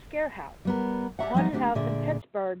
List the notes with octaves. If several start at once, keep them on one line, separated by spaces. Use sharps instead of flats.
G3 B3 A#4
G4 D5 E5 F#5
F3 G3 B3 D#4
D2 A3 D4 F#4 G4 A4
A#2 D3 G#4 D5 E5